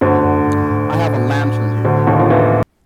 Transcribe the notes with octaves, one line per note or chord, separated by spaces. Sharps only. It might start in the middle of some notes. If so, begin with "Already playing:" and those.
D2 G2 D3
F#2
G2
G#2
A2
D2 D3
D#2 D#3
F3
E2 E3